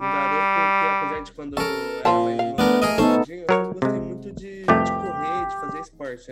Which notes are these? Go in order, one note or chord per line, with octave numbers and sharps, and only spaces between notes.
G3
C#4 A4 A#4
A#2 F3 F4 A5
F5
A3 B3 D4 A#4
G#4 A#4 D#5
B3 C#4 D#4 A4 C5
F#3 A#4 C#5
C3 G#3
C2 F2 A3 G4